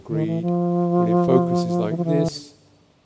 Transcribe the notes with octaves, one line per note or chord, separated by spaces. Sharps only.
D#3
E3
F3
E3
F3
E3